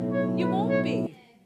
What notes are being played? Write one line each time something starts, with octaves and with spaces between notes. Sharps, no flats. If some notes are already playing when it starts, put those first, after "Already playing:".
Already playing: B1 A2 F#3
C#5
B4
C#5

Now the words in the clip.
You won't be.